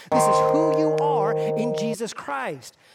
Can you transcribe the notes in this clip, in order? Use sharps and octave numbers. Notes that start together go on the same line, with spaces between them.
D#3 C5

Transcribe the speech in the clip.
This is who you are in Jesus Christ.